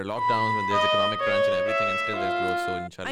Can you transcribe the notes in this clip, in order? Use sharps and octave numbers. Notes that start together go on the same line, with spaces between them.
B5
D#5
C#5
E5
F4